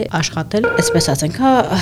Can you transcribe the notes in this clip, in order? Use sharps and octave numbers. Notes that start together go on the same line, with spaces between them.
A#4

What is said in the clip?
աշխատել, այսպես ասենք, հա